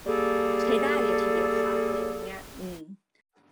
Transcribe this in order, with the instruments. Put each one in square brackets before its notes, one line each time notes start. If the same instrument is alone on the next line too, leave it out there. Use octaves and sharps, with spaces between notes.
[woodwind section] G3 A#3 G#4 A4